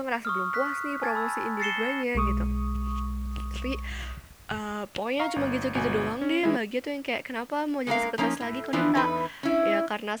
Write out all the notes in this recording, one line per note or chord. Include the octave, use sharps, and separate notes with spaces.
C#6 D#6 F6
F6 F#6 B6
G#5 A5 G#6 A6
B5 E6
A6 A#6 C7 C#7 E7 G7
B1 G#3 C#6 D#6
F5 A#5 C#6
G1
G1 B2 G#5
C#4
E3 G#3 E4
G#3 A#3 A#4 F5
F3 A#3 C#4 D#4
A2
E3 F3 B3 D4
E2 D#4 B4
C#4 E4